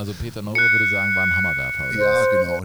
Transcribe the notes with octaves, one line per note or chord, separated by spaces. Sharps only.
F#6 C#7
C5